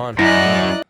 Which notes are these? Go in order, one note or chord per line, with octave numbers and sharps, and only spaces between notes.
F#2 E4 D5 D#5 A#5 F#6